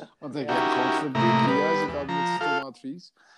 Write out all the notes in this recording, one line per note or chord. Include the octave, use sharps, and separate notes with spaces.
C#4 D#4 E4 F#4 G4 A#4
A2 C3 A#3 E4 D#5 A#5
G3 B3 B4
E2
F3 A#5
F4 A4 F5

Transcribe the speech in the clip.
Want denk je, ja, godverdikkie, jij zit altijd met zijn stomme advies.